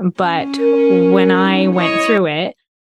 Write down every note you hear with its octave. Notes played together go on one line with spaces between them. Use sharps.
C#4
A#4
D#4
E4 C#5 D#5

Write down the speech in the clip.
But when I went through it,